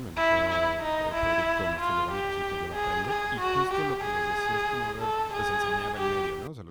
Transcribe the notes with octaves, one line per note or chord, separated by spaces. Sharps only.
E4
E4
D#4
E4
F4
G4
G#4
G#4
F#4
G4
G#4
A4
G#4
G4